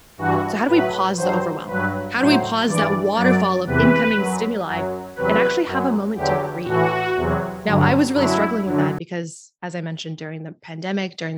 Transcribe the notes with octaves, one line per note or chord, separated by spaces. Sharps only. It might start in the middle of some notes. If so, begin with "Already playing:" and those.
G2 E3 F#4
A2 F#3 B4
G2 F#3 C5
G2 F#3 B4
A2 F#3 C5
G2 E3 D5
F#2 F#3 D5
E2 C3 E3 B4
F#2 F#3
F#2 F#3
E2 C3 F#3 B4
F#2 F#3
E2 D3 F#3 G4
A2 E3 F#4
E2 C3 F#3
G2 D3 F#3
F#2 D3 F#3 E4
F#2 D3 F#3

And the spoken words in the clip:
So, how do we pause the overwhelm? How do we pause that waterfall of incoming stimuli and actually have a moment to breathe? Now, I was really struggling with that because, as I mentioned during the pandemic, during